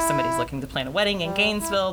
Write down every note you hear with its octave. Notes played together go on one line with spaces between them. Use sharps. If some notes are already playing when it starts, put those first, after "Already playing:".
Already playing: E4
G3
E4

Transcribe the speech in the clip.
somebody's looking to plan a wedding in Gainesville